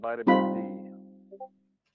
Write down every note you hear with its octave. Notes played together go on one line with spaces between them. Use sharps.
G3 C4 D#4 F4 B5